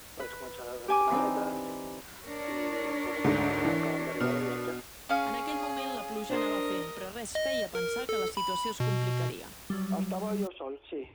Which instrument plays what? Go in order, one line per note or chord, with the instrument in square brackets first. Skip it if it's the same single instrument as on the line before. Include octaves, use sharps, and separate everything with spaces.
[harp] B4
G4 G#5 D6
E3 C4 D4 D#4
[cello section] D4 A#4 C#5
[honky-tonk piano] D2 G#2 D3
E3
B2 B3 F6
[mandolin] C#4 F5 [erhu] G#4
[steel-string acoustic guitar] D4 C5 [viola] A#4 D#5
[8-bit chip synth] D#5
A#4
A4
B5
B2
[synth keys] F#3 G3